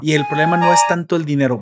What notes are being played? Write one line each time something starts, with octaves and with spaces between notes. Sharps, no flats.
G#5
D5 A#5